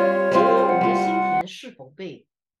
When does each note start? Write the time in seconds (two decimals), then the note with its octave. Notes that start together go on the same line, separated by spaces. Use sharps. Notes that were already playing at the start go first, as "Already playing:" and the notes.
Already playing: G3 C4 F4 C#5
0.32 G3 C4 F4 C5
0.45 C5
0.56 C5
0.69 F#5
0.81 G3 C4 F4